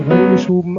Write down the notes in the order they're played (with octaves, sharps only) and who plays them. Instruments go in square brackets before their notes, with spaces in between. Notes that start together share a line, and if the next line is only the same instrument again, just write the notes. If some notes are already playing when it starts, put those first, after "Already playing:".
Already playing: [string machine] C#3 G#3 C#4
[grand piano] F#3 B3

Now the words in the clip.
reingeschoben,